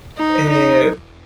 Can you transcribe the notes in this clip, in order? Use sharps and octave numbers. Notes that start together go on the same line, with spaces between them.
D#4
D#4